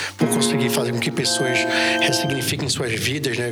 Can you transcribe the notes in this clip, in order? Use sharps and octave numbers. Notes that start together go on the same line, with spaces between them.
A#2 C#3
F3 E4 G6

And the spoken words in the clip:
por conseguir fazer com que pessoas ressignifiquem suas vidas, né?